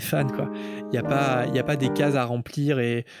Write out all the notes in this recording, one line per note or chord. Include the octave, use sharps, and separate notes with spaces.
G#3 D#4 G4
D#3 A#3 D4 F4
D3 G3 D4 G4 A#4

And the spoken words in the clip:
fan quoi. Il y a pas il y a pas des cases à remplir et